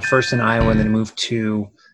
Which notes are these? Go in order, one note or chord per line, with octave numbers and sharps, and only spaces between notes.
G6 A6 D#7
F1 D2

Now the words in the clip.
First in Iowa, and then it moved to